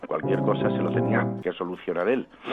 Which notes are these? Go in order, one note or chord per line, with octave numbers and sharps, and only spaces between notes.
C#3 E3 G3 C4
A#2 G3 C4 E4
A#2 G3 C4 E4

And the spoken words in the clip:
Cualquier cosa se lo tenía que solucionar él.